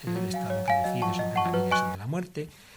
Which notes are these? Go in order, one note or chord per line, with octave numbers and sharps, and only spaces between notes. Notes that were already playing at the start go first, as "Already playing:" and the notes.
F3
F#3 C#5
F5 G#5
C#5
F5 G#5
F#3 D#5
F3 F#5 A5 C#6
D#5
F#5 A5 C#6
F3
F#3 B4
D#5 G#5 C#6 F#6